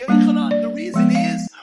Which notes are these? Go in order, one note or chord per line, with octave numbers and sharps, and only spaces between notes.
G3 A#3 D4
D5
F3 G#3 B3
F5